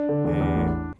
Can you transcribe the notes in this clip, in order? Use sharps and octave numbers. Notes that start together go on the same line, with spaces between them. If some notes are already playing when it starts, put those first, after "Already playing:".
Already playing: D4
D3
E2
E2
A1